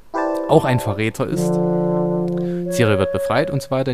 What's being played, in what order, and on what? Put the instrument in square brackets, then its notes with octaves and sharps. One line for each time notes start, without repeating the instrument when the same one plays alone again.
[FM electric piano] E4 G4 B4 C5 D5 A5
[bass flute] D3 [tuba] F3
[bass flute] C#5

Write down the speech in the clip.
auch ein Verräter ist. Ciri wird befreit und so weiter.